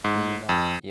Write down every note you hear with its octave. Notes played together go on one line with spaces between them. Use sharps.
G#2
F2